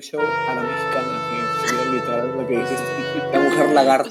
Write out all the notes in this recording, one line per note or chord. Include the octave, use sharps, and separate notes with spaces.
F#2 C#3 E3 A#4
A4
F#4
D#3 G#3 C4 F4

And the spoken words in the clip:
Show a la mexicana, y sería literal lo que dijiste. La mujer lagarto.